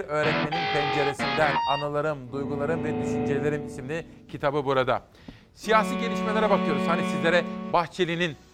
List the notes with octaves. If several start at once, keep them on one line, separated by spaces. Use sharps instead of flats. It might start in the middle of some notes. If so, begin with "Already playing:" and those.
E2 D3
G#4 G5
A#2 G#4
D#2
A#5
E2 A2 D3
F#3 A3